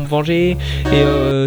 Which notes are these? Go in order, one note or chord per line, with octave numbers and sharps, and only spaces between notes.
C#2
D#4 F#4 C#5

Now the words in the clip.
me venger, et euh,